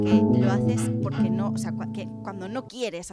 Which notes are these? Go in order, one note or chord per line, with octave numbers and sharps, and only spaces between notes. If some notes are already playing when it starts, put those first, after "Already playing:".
Already playing: G#2 G#3
A3
B2
B3
A2
B3
C#3
A3